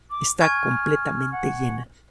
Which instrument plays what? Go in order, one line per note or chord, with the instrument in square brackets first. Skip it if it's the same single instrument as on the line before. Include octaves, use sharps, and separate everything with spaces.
[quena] D6
[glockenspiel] G#5 C#6 G#6 [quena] F6
[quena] F#5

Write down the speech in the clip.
está completamente llena